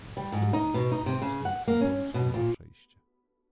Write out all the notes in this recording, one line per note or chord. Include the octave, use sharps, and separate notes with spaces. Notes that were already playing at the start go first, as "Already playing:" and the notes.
G3
G#2
D#4
B2
D#4
C3
C#3
F#5
A#3
C#4
B2
A#2